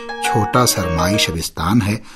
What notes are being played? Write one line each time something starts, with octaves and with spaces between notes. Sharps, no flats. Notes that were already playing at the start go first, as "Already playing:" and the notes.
Already playing: A#3
G#5
F#4
D#4 C#5
C#5
A#3
D#5
A#3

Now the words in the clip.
چھوٹا سرمائی شبستان ہے